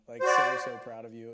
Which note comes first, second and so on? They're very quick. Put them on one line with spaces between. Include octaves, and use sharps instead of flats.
C5 F#4 D5